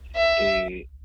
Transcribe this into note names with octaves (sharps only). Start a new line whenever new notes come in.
E5